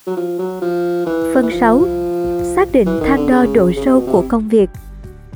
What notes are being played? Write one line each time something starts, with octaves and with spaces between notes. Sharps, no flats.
F#3
F3
F#3
F3
E3
E3
F3
E3
D#3
D3
C#3
C#3
C3
B2
C3